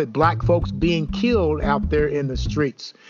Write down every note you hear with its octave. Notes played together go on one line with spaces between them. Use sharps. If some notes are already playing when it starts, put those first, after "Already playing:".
A2
A2
G2
G#3
G3
E2
G#3
D#2
D3
B1
G#2